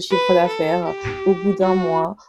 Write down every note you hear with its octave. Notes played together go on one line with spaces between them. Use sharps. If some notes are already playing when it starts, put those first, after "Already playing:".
B4
A4
G4
F#4